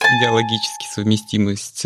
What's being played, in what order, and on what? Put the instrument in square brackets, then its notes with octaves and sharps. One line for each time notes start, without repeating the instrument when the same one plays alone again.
[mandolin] G#5 A5